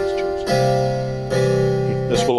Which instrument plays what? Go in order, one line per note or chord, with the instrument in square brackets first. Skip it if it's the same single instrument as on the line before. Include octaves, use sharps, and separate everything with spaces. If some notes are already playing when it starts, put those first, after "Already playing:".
Already playing: [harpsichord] G3 D4 F4
C3 G3 A#3 E4
C3 E3 G3
E3 A#3